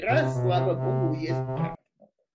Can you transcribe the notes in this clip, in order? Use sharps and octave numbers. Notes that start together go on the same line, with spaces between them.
B2
C3
B2
C3
C3
C3
C3
E3